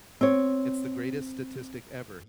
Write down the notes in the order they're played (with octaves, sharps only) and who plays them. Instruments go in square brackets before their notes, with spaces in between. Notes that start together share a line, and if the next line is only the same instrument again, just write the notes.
[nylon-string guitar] C4 C#5